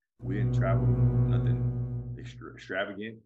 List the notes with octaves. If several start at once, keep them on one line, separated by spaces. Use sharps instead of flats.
A#1 B2